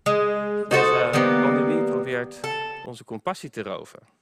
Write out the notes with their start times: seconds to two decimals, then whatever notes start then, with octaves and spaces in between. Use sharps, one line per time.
0.06 G#3
0.71 D#4 F#4 A4 C5
1.13 D#3 G3 A#3 B3
2.44 A4